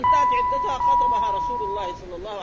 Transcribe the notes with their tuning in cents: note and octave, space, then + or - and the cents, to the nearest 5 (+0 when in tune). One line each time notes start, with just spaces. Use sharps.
B5 +10
B5 -25